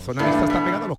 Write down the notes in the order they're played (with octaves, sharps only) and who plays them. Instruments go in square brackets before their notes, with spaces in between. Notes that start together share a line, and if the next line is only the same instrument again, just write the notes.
[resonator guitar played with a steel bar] G2 [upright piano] E3 A3 D4
[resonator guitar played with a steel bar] B2